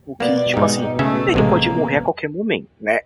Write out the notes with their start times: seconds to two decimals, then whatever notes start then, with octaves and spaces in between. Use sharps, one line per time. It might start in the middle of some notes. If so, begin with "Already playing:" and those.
0.20 B2 A#3 B3 D5
0.54 G#2 D#4 G4
0.99 C#3 A3 C#4 E5
1.34 A1 C3 G#3 A#3
1.75 B3